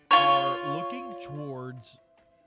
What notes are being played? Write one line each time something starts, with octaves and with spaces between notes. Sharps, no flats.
F4 C#5